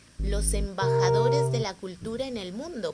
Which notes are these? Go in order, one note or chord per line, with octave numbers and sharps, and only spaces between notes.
G#1
C3 A#4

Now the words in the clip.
los embajadores de la cultura en el mundo.